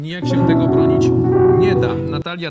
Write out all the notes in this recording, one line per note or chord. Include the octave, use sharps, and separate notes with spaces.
B2 D4
C#4
E2 D4
E4
F#1
F#4
E4
F#1
B2 E4
E2
F#4
G4
F#1 F#4
G4
F#1
E3 B4
C#3